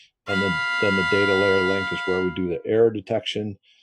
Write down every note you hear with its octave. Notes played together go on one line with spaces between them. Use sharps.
F5 B5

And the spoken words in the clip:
And then, then the data layer link is where we do the error detection